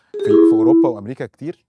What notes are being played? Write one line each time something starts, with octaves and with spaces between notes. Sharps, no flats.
G#4
G4
G#4
E4